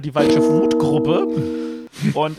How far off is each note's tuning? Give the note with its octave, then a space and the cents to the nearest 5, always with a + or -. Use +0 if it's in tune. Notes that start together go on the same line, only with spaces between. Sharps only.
B3 -25 D#4 +45 A#4 +10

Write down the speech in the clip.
die falsche Wutgruppe. Und